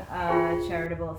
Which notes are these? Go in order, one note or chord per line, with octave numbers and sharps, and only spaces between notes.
G#5
F4 G#4 C5 G5